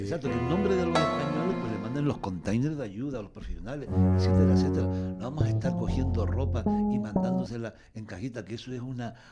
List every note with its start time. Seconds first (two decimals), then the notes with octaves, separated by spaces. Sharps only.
0.24 E2 B2 B3 F4
0.95 F3 A#3 C#5 E5
3.90 F#2
5.40 A2
5.64 F3
5.88 F1
6.66 G#3
7.16 F#3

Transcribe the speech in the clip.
exacto, que en nombre de los españoles pues le manden los containers de ayuda a los profesionales, etcétera, etcétera. No vamos a estar cogiendo ropa y mandándosela en cajita, que eso es una